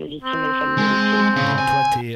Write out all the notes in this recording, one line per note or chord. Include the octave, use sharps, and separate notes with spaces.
C4
G#3
C#3
G#5